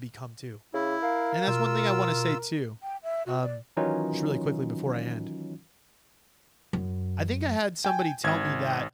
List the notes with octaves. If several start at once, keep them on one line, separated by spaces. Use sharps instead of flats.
C#3 E4
A#4 F5
B2 F4 E6
G5
E5
F#4
D5
D#3 E3 F#3 C#4 D#4 F4
F#2
G5 G#5
G#1 G#6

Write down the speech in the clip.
become too. And that's one thing I want to say too, um, just really quickly before I end. I think I had somebody tell me that